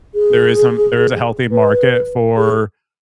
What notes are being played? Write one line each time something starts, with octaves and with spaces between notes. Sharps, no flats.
G#4
B4
G#4